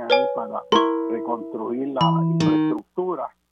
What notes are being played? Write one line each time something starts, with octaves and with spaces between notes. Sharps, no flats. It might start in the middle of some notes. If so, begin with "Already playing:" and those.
B4 C#5 G#5
E4 A#4 C6 C#6
E3 B5
D#3